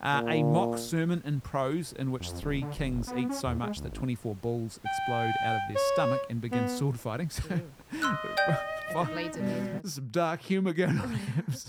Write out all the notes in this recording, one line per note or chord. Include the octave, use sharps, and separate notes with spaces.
A#2
F2
D#1
D3
E1
F#1
B3
C#4
E2
G#3
D2
G#1
G5
C#5
B3
D#5 C6 E6 F#6
D5 G5 G6
D#4
B2 G3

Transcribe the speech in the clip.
uh, a mock sermon in prose in which three kings eat so much that 24 bulls explode out of their stomach and begin sword fighting. So, it bleeds, it leads, some dark humour going on.